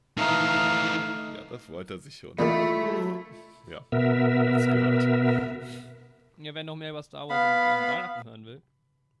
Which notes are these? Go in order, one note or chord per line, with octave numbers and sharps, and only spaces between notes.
D#3 E3 A3 D#4 F5
E2 A#2 D#3 A3 E4 F4
B2 B3 A#4 E5
B3 F5 B5